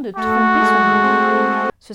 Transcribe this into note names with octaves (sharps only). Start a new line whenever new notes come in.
A3 F#4 A4
G#3 G#4
C4 C5